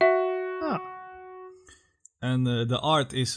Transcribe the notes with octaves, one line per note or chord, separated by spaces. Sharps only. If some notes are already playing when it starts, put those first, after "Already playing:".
F#4 E5